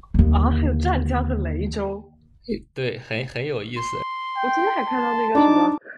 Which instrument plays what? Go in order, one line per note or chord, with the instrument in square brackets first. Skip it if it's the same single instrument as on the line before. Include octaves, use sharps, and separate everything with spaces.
[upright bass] D#2 D3
[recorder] C6
[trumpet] G5
A5
[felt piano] D4 D#4 [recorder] D6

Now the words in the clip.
啊，还有湛江和雷州。对，很很有意思。我今天还看到那个什么，